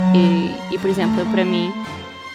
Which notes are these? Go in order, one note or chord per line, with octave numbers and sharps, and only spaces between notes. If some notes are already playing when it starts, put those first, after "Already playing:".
Already playing: F#3
A3
A3
A3